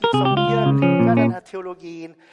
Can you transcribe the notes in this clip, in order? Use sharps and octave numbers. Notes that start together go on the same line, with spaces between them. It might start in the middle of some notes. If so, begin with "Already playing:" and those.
A#4
C3 G#4
G4
C#2
F4
C#2
C#3
F3 C#4
A#2
C#4